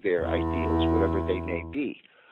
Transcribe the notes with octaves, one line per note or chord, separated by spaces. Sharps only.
E2 E4